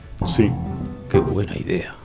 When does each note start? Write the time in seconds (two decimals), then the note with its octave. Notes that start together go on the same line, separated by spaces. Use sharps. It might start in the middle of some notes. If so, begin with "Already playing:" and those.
0.21 E1 F2 E3
0.66 C3 G3
0.81 B3
1.14 C3 E3 A#3 G4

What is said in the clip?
Sí, Qué buena idea.